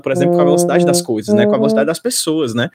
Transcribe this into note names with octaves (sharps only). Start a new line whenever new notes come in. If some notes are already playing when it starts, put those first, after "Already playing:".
F3
F3
G#3
A3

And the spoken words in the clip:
por exemplo, com a velocidade das coisas, né? Com a velocidade das pessoas, né?